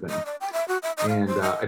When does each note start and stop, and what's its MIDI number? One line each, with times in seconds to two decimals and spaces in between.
0.10 0.23 75
0.26 0.36 74
0.41 0.51 79
0.53 0.66 76
0.68 0.78 66
0.83 0.92 76
0.97 1.06 75
1.09 1.26 77
1.26 1.42 72
1.42 1.58 75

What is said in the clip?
thing, and uh, I